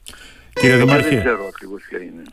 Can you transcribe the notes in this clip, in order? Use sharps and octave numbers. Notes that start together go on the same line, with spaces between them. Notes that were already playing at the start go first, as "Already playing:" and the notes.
B4
E5